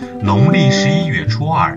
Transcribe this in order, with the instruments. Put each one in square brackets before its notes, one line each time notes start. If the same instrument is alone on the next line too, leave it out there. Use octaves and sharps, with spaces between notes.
[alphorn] G3